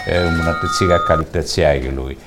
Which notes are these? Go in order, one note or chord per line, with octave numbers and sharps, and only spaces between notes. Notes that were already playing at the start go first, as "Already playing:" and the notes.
Already playing: F#5 A#6
F6
D#6
D#6
D#6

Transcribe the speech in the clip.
îmbunătățirea calității aerului.